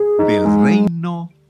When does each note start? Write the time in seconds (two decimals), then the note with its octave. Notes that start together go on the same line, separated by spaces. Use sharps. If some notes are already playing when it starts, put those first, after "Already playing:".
Already playing: G#4
0.19 D#4
0.45 G#3